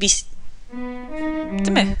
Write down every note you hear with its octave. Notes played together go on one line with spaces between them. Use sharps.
B3
D#4
G3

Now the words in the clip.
bir değil mi?